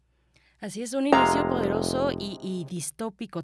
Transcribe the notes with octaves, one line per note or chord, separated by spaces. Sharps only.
F1 C3 G#3 F5 A#5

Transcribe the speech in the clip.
Así es, un inicio poderoso y, distópico